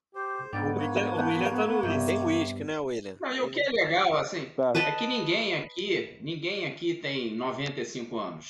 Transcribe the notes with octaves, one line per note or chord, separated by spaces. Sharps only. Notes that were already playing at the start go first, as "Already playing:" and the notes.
G4 C5
G#2 B3 D4 D5 G5
A#3 C#5
A5 F#6 G6
G2 C3 B3 G6
B4 D#5 A5 B5